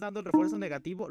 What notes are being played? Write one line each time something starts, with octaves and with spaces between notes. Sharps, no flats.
D#4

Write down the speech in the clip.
dando el refuerzo negativo,